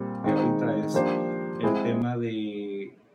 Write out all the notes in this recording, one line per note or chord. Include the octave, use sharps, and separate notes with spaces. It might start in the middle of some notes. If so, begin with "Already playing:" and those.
Already playing: A#2 G3 C4
D#3 G#3 C4 D#4
F3 A#3 D4 G4 C5
G#3 C4 E4 G#4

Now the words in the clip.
eh, ahorita es el tema de